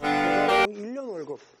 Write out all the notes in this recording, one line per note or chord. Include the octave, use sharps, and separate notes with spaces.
D3 G3 B3 D4 F4
A#3 D4 G4 A#4